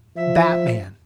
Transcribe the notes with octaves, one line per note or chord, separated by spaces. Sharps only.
F3 E5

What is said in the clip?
Batman.